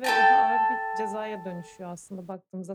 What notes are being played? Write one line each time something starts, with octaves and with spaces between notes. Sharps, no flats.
A4 G5 A5